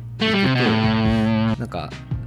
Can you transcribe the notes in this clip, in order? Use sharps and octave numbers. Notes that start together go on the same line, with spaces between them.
A3
G3
C3
B2
A2